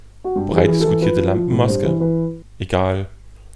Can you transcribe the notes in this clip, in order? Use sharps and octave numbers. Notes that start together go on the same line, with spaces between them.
F#4
G2 G4
E3
G#4
E3
E3 A4
F3 B4
F3
F3
A2
G2 C5
E3
E3 B4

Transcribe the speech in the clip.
breit diskutierte Lampenmaske, egal